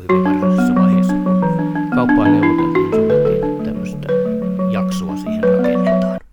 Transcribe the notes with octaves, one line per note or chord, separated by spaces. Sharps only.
F#3 F#4
D4
F#3
B3
F#3
F#3
D4
F#3
E3
D4
D4
B3
D4
E3 D4
D4 E4
E3 E4
D4 F#4
A3 A4
D3 B4
F#3 A4
D4
A3
F#3
D3
F#3 B4
A3
F#3
F#3
F#3
F#3
D4
A3
F#3 B4
B3
D5
F#3
E5
F#3